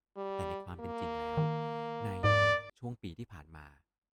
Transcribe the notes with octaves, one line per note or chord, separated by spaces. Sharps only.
G3
A#3
D#3
G#2 D5